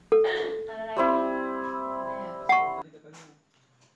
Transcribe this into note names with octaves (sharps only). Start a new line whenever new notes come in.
A4
G3 C4 E4
F#5 C#6